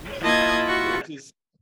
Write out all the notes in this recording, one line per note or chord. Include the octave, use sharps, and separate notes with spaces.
A#3 E4 F4 D#5 A5 G#6
F#4 C#6